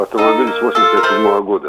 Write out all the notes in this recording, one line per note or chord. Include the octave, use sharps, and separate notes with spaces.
D#4 A4
A#3
F4 A4
A#4
A3 A4 C5